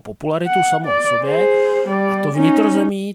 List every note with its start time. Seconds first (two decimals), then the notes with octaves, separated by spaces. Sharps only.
0.47 F#5
0.85 D5
1.23 G#4 C5
1.88 G3 D5
2.35 C#4 D#4